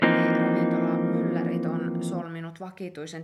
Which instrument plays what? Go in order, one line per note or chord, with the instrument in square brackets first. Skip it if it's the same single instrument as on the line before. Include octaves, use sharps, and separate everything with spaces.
[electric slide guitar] E3 F3 A#3 C4 D#4